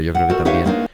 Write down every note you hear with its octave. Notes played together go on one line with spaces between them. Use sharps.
F#5
F#4 A4 A#4 C5
D#4 G4 B4 C#5 E5 F5
G#3 A#3 C4 D4 D#4